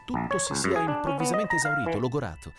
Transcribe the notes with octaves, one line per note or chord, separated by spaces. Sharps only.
A#1
C#5
C#2
F#2
G#4
D4
C#4
B3
D#5
A#5
F5
E3